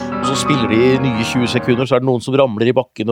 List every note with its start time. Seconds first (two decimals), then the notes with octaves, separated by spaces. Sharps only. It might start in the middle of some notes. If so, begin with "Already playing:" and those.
Already playing: E2 B2 G3 C#4
0.12 G3 E6
0.23 D#6
0.33 B2 C#6
0.46 D#6
0.53 E2
0.73 C#4
0.94 A#3
1.14 D#3
1.35 G#2
1.55 C#4